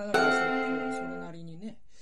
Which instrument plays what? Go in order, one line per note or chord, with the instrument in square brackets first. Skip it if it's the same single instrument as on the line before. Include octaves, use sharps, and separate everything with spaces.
[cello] C4 [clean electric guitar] A4 G5 [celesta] E5 F6 [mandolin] F#5